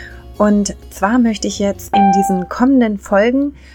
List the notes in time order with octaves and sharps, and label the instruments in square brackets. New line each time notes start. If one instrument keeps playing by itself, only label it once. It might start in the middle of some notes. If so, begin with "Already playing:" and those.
[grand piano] G5